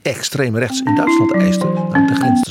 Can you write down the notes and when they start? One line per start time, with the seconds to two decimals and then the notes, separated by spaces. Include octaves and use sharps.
0.70 C4
0.87 D4
1.07 E4
1.34 F#3
1.61 E3
1.77 G#5
1.95 C#4
2.23 B3